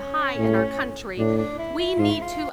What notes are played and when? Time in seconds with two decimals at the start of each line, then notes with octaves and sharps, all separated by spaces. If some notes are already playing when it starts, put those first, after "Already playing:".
Already playing: C#4
0.38 A2
1.19 A2 D4
1.38 D4
1.58 E4
1.78 E4
1.98 G#2 F4
2.10 E4
2.21 F4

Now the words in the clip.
high in our country, we need to